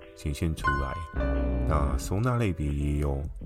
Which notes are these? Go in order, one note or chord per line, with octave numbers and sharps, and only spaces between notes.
C6 F#6
B1 C#3 D5